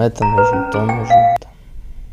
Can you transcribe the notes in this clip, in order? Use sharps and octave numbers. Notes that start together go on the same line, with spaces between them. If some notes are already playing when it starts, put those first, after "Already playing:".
A#5
B4
C#4
G#4
G5
F5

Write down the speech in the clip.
это нужно, то нужно. Там.